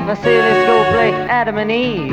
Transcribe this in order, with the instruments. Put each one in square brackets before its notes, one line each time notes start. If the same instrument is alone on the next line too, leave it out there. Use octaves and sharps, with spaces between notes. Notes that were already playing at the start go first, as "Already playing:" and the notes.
[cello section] F#4 [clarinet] C#5